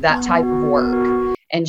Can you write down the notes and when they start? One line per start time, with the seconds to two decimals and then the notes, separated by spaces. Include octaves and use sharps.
0.10 B3
0.26 B3
0.43 F#4
0.60 B3
0.76 B3 A#4
0.93 F#4
1.10 F#4